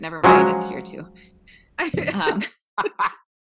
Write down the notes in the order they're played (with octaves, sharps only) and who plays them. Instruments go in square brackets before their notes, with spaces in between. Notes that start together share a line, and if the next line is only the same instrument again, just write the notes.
[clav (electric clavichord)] F3 F#3 G#3 C#4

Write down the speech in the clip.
Never mind. It's here too. Um,